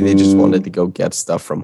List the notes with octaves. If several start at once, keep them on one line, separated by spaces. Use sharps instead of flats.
G2